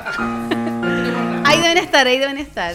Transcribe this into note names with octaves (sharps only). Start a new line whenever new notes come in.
F6
A#2 D#6
A#2
F3 F6
A#2 D#6
D3 D6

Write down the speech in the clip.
Las tiene guardadas. Ahí deben estar, ahí deben estar.